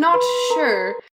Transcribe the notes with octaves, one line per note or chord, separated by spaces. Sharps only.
C6
B4 B5
A#4 A#5